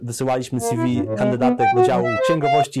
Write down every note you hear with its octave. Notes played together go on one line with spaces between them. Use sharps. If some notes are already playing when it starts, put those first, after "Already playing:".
A#3
E4
G2
A2
G#3
B3
G5
F#4
F#3
E5
C5
F5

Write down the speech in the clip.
wysyłaliśmy CV kandydatek do działu księgowości